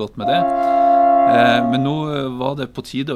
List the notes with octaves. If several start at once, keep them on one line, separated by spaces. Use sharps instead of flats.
C#4 F4 E5 F5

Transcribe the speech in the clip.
godt med det. Eh, men nå eh, var det på tide